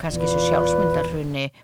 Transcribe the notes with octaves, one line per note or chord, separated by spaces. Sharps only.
A#1 E2 E3 F4 B4 D5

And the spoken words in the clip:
kannski þessu sjálfsmyndarhruni,